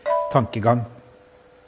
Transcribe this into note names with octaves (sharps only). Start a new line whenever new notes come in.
D5 E5 B5